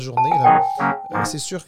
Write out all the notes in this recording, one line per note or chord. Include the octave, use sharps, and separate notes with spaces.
A5
G#5
D#3 F#3 B3 D#4 G#4 G5
C#3 F#3 A#3 C#4
G#2 F3 A#3